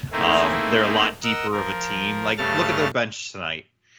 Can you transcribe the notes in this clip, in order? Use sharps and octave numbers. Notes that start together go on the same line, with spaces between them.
A3 A#3 C4 D#4 E4 G#4
A#4 D#5 F#5 E6
F3 A#4
G2 C#3 A3 A5 F6 A6